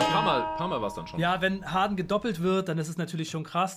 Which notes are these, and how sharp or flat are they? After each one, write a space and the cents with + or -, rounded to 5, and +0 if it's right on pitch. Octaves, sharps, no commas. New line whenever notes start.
D#4 +30 G#4 +40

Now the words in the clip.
Ja, ein paar Mal, paar Mal war es dann schon. Ja, wenn Harden gedoppelt wird, dann ist es natürlich schon krass.